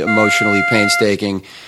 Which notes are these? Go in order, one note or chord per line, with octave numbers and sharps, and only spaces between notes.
F5